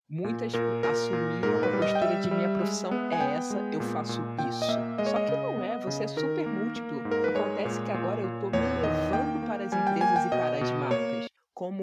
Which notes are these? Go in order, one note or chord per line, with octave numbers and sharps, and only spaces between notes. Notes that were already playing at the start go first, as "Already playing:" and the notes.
A#2
A#2 A#4
A#2 A#4
A#2
G#2 A#4
B4
G3
D#5
G5
G3 E5
G3
G#3
B3
G#5
B3 G5
G#3
A#2
A#2
A#2 G5
D#5
A#3 E5
G#3 D#5
C#5
D#5
C#3
B3
C#3
D#3 A#4
A#3
A#3
G#2
A#4
B4
G#3 C#5
A#2
A#2
A#2
E2 C#5
D#3 D#5
A#3 G5
A#3
G3 G#5
G5
A#3 G#5
G5
B2 D#5
B2
A#3 C#5